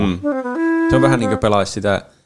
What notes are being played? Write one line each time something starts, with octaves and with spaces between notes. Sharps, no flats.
D4
C4
B3
E4
C4